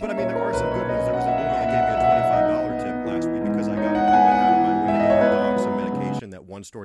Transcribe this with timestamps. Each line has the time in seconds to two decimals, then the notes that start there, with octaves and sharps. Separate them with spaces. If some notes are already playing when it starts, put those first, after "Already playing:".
Already playing: A#3 C#4 C#5 D#5 E5
0.17 A#2 C#5
0.35 A#4
0.53 B1 B4
0.72 C#5
0.89 C#4 D#5
1.13 F#5
1.25 A#3 E5
1.38 F#5
1.61 A#2 E5
1.69 F#5
1.76 E5
1.83 F#5
1.90 E5
1.97 B1 F#5
2.04 E5
2.12 F#5
2.19 E5
2.33 D#4 D#5
2.69 B3
3.05 E3
3.41 G#2
3.77 D#4 C#5
3.95 F#5
4.08 F#5
4.13 B3 G#5
4.32 F#5
4.49 E3
4.86 G#2 E5
5.00 D#5
5.10 C#5
5.21 B3 B4
5.56 F#3
5.92 C#3